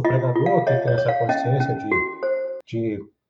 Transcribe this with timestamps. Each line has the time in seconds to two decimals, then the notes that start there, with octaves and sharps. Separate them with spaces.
0.05 F4 D#5
0.36 F4
0.46 F5
0.67 C#5 D#5
0.88 C#5
0.98 C#5
1.08 F5
1.29 C#4 D#5
1.60 C#4
1.92 F#4
2.23 C5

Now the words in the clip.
O pregador que tem essa consciência de, de